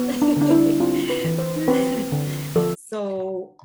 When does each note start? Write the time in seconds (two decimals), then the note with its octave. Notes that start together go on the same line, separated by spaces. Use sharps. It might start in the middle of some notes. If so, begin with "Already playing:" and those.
Already playing: B3
0.22 D4
0.37 D3 D4
0.51 E4
0.80 C4 F4
1.10 B4
1.24 E3
1.39 C5
1.68 C4 B4
2.12 D3
2.56 F3 A4